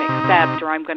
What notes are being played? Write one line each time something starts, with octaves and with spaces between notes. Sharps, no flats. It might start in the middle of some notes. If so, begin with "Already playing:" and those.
Already playing: D#4
C3
C3
C3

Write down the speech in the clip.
to accept or I'm going